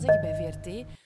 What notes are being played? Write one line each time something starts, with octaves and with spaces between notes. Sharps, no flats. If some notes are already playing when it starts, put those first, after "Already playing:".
Already playing: G1 D#3
D#5
G1